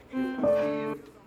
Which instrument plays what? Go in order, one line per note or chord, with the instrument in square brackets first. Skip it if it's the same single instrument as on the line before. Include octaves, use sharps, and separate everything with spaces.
[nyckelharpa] C4
[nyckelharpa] A3 [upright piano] D5